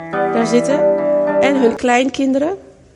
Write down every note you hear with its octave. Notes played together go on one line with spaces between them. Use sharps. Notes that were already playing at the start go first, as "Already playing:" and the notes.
Already playing: E3
G3 B3
E3
G3 D4
E3
G3 D4
C#3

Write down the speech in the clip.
daar zitten, en hun kleinkinderen,